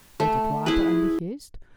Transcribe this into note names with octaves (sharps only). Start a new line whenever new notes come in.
A3
E4 G#4 B4